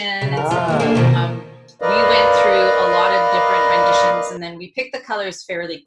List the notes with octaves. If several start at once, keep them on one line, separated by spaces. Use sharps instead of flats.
C#3
A#4
F#2 F#3 F4
D#2 E3 G#3
A#3 D4 A4
B2 D#3 F3
A#4 B4 D5 D#5 F5